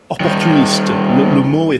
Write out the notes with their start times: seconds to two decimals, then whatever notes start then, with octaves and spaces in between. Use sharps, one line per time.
0.20 D#3 G3